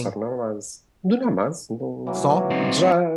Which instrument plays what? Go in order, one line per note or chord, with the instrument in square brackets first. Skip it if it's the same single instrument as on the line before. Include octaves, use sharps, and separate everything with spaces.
[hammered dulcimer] E3 A#3 [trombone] F#3
[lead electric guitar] C4 D#4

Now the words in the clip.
Mr. Namaz. Do Namaz. do- Só? Já,